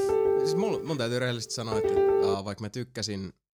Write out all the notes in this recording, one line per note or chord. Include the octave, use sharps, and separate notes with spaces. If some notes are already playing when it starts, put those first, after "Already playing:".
Already playing: G4
A4
G4
A4
G4
G4
A4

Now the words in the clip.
Siis mun, mun täytyy rehellisesti sanoa, että, että uh, vaikka mä tykkäsin